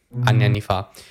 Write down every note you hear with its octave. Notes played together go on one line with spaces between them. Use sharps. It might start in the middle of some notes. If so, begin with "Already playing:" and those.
B2